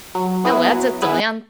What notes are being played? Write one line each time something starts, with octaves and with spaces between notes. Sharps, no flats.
F#3
B3 E4 G#4 B4
F#3
B3 E4 G#4 B4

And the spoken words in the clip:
那我要这怎么样？